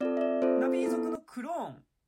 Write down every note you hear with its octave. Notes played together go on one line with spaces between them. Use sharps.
C4 F4 A4 D5
E5
D5
C4 F4 A4 C5
B3 E4 A4